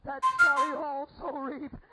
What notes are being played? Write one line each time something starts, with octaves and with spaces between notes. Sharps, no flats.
C6
F6
C6